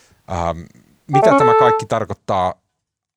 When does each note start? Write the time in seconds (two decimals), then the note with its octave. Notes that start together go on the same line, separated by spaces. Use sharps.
1.14 G4
1.22 A3
1.31 C#4
1.40 A4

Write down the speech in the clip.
ähm, mitä tämä kaikki tarkoittaa